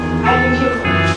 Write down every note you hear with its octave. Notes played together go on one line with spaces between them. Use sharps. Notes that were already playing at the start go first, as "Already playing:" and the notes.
Already playing: E2 D#3 G#4
A4
F#2 E3 G#4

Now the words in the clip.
还听清楚，